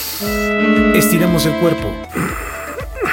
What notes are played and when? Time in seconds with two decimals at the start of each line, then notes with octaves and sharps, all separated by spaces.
0.21 G#3 E5
0.58 A3 D4
1.16 E4 C5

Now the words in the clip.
Estiramos el cuerpo.